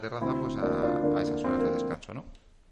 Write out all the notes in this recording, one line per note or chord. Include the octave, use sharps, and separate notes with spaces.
D2 C4 E4
D2 A#3 D4
D4 F4
D3 A#3 D4
A#3
F3 C4
A#3
C4